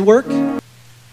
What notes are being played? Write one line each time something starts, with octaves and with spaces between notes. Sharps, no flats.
D#3 A#3 C#4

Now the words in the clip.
work.